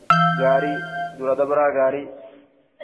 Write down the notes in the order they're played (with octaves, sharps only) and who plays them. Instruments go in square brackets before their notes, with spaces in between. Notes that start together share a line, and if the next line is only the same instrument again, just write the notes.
[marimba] E3 [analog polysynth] F5 G6 [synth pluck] E6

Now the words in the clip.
غاري دور دبرا غاري.